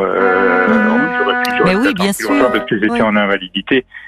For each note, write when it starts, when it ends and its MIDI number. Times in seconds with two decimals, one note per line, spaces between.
0.18 1.92 59
2.27 2.62 55
2.27 2.62 59
2.27 2.62 71
2.27 2.62 75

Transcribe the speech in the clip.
Euh. J'aurais pu j'aurais oui, bien sûr. longtemps parce que j'étais en invalidité.